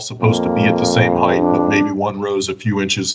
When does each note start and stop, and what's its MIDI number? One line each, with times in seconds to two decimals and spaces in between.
0.21 1.89 41
0.21 1.26 58
1.39 1.92 62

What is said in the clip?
supposed to be at the same height, but maybe one row is a few inches